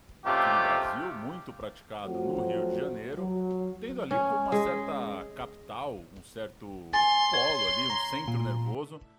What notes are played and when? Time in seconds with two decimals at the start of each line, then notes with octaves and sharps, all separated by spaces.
0.25 C#2 C3 A3 F4 G4
2.05 F3 F#3 A3 C4 F#4
3.18 F#3
4.11 C#4
4.52 G#3
6.93 G#5 C6 A6
7.34 C#5 G#6
7.90 A#5
8.28 A#2